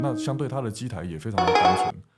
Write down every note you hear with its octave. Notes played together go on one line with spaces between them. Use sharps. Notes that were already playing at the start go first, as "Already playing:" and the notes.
Already playing: D#4
F#4
A#4
G#4
F#4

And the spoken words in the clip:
那相对它的机台也非常的单纯